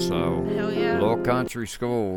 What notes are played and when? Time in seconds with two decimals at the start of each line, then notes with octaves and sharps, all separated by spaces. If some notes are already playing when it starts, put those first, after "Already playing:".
Already playing: C3 F3
0.15 C3
0.46 G#3
0.76 G#3 F4
1.06 F3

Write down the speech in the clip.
So, Hell yeah. little country school.